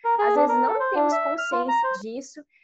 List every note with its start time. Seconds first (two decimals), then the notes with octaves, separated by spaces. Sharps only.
0.05 A#4
0.19 G#4
0.36 D4
0.49 A#4
0.68 A4
0.80 C5
0.96 D4
1.12 E5
1.38 F6
1.52 F4
1.69 A#5
1.84 C5